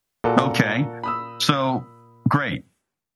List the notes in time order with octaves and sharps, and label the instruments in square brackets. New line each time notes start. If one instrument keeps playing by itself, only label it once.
[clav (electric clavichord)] A#2 [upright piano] F#4 A4 A#4
[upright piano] B5 D#6 E6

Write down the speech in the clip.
Okay, so great.